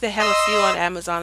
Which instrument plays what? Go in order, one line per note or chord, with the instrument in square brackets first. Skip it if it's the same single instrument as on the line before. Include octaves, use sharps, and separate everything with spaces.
[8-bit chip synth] D#5 C6 E6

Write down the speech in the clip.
They have a few on Amazon.